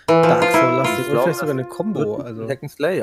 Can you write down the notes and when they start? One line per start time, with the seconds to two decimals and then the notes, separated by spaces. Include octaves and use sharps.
0.08 E3
0.23 F3
0.42 F4
0.54 E4
0.84 F4